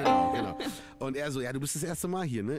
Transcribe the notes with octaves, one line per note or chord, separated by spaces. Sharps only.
C4 D4